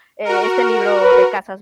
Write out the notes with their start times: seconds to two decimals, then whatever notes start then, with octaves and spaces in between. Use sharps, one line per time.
0.25 F#4 A#4
1.02 B4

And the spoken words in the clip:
eh, este libro de Casas